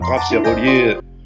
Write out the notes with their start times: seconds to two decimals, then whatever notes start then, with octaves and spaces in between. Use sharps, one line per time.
0.01 F2 A#5 C6
0.16 F#5 A5 A#5 D6
0.30 D4 E4
0.44 C5 D5 D#5 G#5 G6 A#6
0.67 F4 G4 C5 D5 C6 D#6